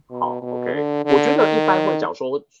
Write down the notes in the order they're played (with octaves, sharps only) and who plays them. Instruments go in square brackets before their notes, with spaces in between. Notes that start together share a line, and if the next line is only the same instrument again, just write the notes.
[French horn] B2
B2
D3
D3
D#3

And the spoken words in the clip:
好，OK，我觉得一般会讲说